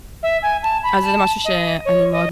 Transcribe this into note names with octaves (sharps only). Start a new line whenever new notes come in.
E5
G#5
A5
B5
A5
D#5
C#5
D#5